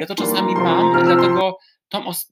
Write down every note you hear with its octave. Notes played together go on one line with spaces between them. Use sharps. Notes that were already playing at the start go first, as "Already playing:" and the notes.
E3 G3 A#3 D4 C6
A#5
C3 F3 C4 C6
A#5
A#5
C3 F3 C4 F6
E6
C6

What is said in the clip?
Ja to czasami mam i dlatego tą,